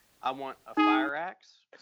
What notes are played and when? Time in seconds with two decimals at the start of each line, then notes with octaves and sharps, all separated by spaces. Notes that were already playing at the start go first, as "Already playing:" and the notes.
0.77 D#4 G#4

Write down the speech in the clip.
"I want a fire axe."